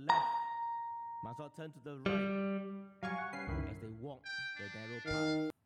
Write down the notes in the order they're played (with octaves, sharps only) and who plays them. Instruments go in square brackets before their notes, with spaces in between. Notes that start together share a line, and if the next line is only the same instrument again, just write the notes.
[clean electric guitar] A#5
G3
[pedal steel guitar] F#3 G3 [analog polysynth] F5 G#5 C#6
[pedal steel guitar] F#5
[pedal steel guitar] G3 C#4 B4 [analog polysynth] C7
[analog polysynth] C#2 G2 D#3 [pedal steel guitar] C#4 E4 B4
[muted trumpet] G5
D4
[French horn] D#3 [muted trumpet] F5